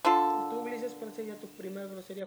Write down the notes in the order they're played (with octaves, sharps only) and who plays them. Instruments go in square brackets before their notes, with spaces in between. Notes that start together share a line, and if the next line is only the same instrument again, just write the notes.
[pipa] D3 D4 F4 A4